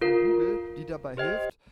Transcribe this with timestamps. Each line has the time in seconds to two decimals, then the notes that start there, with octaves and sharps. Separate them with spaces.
0.01 F4 A#4 F5
1.17 G4 C5 D#5 G5